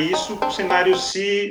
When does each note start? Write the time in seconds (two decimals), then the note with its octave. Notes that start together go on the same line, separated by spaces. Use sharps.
0.13 C#4 D#4
0.42 C4 D4
0.70 C4
0.93 C4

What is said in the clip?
isso para o cenário se,